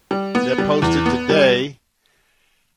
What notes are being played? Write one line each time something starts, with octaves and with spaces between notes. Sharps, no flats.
G3
B3
G3
E2
B3
G3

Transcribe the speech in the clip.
that posted today,